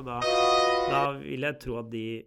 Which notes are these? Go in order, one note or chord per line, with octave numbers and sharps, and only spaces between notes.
F4 F#4 B4 D#5